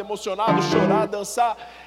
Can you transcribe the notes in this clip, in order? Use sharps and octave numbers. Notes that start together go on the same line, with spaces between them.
D3 F3
E3 G3